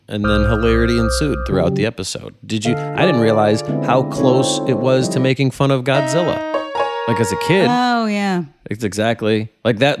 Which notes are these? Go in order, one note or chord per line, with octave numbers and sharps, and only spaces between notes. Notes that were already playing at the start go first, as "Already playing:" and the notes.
B1 C5 D6 D#6 F6 G6
C#3 F#3 G4
D3 A4 D#5 F5
F4 G#4 D5
D3 G#3 B3 C4 E4 D#5
C4 D#4 F4 A4 C5 C#5
F3 G3 E4 D#5
D#4 E5
C#5
A#4 C#5 G#5 A#5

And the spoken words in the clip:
And then hilarity ensued throughout the episode. Did you? I didn't realize how close it was to making fun of Godzilla. Like as a kid, oh yeah, it's exactly like that.